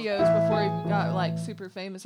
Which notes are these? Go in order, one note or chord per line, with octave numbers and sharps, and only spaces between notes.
F#5
A2 E3 E4 E5
G#4 G#5
A2 E3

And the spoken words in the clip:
videos before he got like super famous.